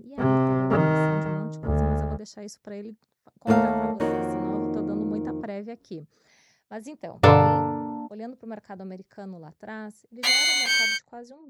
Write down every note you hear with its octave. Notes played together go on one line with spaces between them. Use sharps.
C3
D#3
D2
D#2 A3 A#3 D5 F5
F2 D#3 A#3 D#4 F#4 C#5
G2 B2 D3 A#3 D4 A4
F#5 C7
G6 C#7